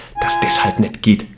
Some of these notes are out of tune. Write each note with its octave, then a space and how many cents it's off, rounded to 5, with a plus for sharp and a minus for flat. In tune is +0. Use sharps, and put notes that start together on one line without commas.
F4 -35 G#5 +0